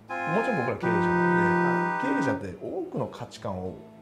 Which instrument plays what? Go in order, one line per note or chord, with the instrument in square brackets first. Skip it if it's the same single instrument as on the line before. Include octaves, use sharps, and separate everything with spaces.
[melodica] C4 F4 G#5
[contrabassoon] F3 [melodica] D#4 G4 B4
[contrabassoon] C#3